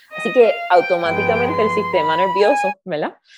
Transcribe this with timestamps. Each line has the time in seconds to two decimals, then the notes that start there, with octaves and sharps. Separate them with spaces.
0.11 D#5
0.42 F5
0.73 G5
1.04 G2 F3 G#3 B3 G5
1.50 C6
1.96 B5
2.42 G#5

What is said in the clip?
Así que automáticamente el sistema nervioso, ¿verdad?